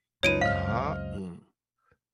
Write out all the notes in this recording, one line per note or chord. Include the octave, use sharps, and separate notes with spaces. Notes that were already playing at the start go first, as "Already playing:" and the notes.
C#2 F#2 F3 D#4 B4 C#5 D7 D#7
C4 D#5 F5 F6